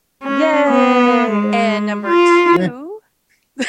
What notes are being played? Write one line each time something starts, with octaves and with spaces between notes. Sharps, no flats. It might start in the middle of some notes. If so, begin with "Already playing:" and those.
C#4
B3
G#3
F4